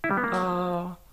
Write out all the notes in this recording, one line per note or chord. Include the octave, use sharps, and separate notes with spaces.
E4
G3
B3
A#3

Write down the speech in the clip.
a